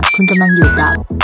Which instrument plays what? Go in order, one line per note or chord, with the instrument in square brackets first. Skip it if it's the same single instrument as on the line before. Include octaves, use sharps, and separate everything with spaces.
[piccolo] D7
D7
A#6
G#6
F#6
G#6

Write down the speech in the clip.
คุณกำลังอยู่กับ